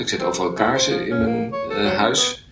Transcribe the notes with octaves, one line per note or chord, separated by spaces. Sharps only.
C4
C3
E4
C5
F3
C#4
A#3
C#5
A4
F#3
C#4
B3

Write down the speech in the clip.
Ik zet overal kaarsen in mijn uh, huis.